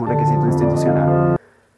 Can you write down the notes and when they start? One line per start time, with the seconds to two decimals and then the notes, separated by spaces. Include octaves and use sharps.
0.07 D3 A5
0.28 F3
0.48 F2
0.60 D5
0.68 F2
0.74 D#5
0.87 D3 F5
1.07 F3